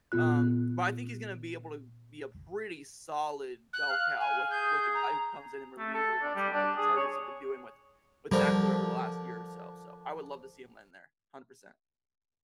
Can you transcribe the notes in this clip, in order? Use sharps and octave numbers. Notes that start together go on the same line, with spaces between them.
A#2 B3 F4 F#6
F#6
F5
G#5
G#4 G6
A#5
A3
A4
D4
G3
D4
G#4
C#5
D3 F3 G3 A#4